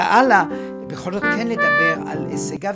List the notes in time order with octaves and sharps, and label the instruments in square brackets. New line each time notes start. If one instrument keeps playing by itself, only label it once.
[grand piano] G4
F4
D4
G3 C4
[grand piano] F3 A#3 [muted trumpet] D4
[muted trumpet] D5
[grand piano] D3 G3
C3 F3
D3 G3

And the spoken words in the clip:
הלאה, בכל זאת כן לדבר על הישגיו,